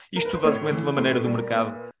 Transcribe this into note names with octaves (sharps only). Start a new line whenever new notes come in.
A#4
B4
C5
A2 C#5
E3
A2 C5
B4
G3 A4
A#4
A#2 B4